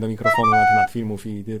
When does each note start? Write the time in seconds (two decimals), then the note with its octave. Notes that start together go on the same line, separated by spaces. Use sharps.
0.25 E5
0.34 A#5
0.43 D6
0.53 F#5